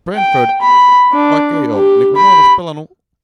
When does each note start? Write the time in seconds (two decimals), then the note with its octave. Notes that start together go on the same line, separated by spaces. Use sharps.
0.15 G5
0.61 B5
1.13 D4
1.75 G4
2.16 B5